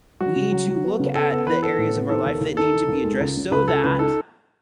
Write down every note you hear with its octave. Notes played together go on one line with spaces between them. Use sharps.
F#3 F#4
C#3
F#3
F#3
B3
C#3
B3 A4
B3 A4
E3 B4
B3 A4
A2
B3
D#3 A4
D#2
D#2
D#4 A4
D#3
D#2
G#3
C#2
C#3
C#2 B4
C#2 A4
C#2 B4
D#4 A4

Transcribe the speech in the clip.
we need to look at the areas of our life that need to be addressed so that